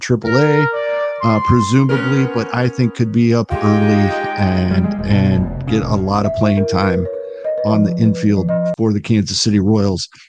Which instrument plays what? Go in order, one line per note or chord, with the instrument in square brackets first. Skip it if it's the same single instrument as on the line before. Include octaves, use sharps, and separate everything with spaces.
[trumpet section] A#4
D5
C6
[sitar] B3 C#4 A#4
[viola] G#3 D#4 [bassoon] F4 [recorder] G4 [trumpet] G5
[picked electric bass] G3
G#3
D#1
B2
F1
C#3
D#1
[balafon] E5
E4
A#4
B4
C#5
D#5
B4
F3
B4
F3
D#5